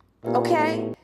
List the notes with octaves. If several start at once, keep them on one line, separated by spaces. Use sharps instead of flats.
A#2 B3 D#4 G4 B4 E5
A2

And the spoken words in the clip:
Okay?